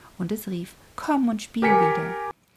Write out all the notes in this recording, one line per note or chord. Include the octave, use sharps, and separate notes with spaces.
G4 A#4 G#5 B6 C#7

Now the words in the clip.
und es rief Komm und spiel wieder.